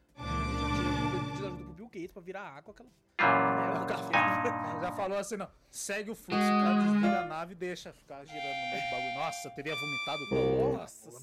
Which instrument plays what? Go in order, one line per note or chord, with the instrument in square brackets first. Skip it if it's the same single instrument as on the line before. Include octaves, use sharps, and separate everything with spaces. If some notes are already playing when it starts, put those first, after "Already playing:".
[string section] C#2 A#2 F3 D4 A5 D6
[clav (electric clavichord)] F#2 A#2 E3 G3 F4
G2 A#2 D#4 G#5
[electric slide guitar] G#3 [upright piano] F#4
[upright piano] F4 D5
[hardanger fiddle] F5 G5
D6
[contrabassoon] C2